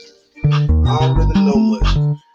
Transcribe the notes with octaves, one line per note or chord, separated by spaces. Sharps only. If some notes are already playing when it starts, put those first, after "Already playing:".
D3
D#2
B2
C3
G1
G3
A3
F#1
D3